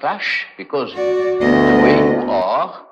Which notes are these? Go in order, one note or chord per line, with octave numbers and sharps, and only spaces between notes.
F#4 D5
D2 B3 D#5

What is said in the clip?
clash because the way you are